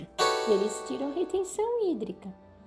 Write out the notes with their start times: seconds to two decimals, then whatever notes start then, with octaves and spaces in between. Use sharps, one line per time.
0.19 D#4 F#4 G4 A4 B4 C#5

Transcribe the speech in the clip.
Eles tiram retenção hídrica.